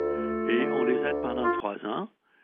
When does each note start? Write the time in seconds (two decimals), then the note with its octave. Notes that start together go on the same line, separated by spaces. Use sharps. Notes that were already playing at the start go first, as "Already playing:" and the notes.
Already playing: D2 F4 A4
0.13 A3
0.59 D3
1.05 D2
1.43 F4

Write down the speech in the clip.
Et on les aide pendant trois ans